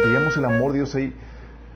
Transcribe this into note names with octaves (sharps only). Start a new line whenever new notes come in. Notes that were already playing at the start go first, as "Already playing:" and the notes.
Already playing: A#4
C#5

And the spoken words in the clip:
Veíamos el amor de Dios ahí.